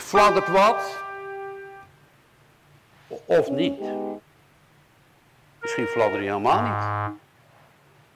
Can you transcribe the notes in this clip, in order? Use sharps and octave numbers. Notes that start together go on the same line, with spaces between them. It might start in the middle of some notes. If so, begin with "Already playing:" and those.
G4 D6
C#4
G#3 B3 D#4 G4
A#4
G#2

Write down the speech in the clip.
fladdert wat. Of niet. Misschien fladder hij helemaal niet.